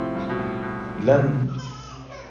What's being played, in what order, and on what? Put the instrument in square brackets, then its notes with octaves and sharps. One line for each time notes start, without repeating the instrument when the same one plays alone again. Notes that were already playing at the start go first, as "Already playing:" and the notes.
Already playing: [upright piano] A2 [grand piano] C3 F3 C4 E4
[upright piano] G2
B2
A2
B2